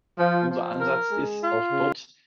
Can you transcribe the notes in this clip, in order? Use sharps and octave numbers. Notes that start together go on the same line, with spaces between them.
F3
F3
A#4
G#3
F4
C#3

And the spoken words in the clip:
Unser Ansatz ist auch dort